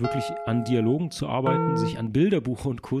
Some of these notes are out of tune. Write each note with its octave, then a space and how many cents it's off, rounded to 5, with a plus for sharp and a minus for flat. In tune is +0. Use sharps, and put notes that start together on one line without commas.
G#4 +15 F5 -35
E3 +0 A#4 -45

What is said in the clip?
wirklich an Dialogen zu arbeiten, sich an Bilderbuch und Co.